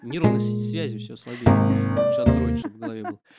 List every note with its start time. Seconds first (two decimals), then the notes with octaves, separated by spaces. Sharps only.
0.24 A#2 G#3
1.46 G#1 C3 G#3 A#3
1.97 D5
2.26 D#2 C3 A#3